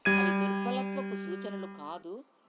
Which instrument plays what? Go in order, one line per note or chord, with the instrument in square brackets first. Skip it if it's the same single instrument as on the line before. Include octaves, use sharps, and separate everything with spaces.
[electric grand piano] G3 G#6 D#7